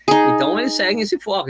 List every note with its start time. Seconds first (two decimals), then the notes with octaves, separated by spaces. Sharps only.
0.08 D#4 G#4